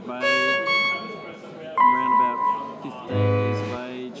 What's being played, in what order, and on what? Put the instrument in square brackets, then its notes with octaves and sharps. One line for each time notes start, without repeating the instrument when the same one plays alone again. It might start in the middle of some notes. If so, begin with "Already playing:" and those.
[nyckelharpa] C#5
C#6
[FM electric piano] B5 C6
[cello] G#2 B4